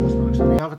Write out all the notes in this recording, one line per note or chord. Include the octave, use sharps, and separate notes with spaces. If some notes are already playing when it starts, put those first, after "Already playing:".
Already playing: C#2 C3 F3 A#3 A#4
C3 F3 A#3